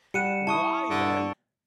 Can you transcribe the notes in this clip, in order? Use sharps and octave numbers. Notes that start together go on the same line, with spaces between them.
G3 F#5 C#7 D#7 E7
E4 A5 C#6 D#6
G2 D3